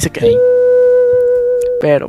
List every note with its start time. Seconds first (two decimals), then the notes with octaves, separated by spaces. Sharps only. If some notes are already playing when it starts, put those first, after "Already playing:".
0.22 A#4
0.33 B4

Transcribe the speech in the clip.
se quede. Pero